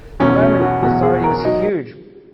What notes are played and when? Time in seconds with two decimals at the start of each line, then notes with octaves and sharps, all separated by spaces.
0.20 E2 B2 F#3 C#4
0.41 C#4
0.62 F#4
0.82 E2 B2 F#3 F#4
1.03 G#4
1.24 A#4
1.45 F#3 D#4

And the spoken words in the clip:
The Roman authority was huge,